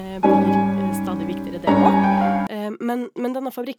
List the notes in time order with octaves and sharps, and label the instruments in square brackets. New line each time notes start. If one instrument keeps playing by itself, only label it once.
[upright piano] G#2 G3 C#4 G#5
G2 G3 C#4 A#5
G#5
G5
F5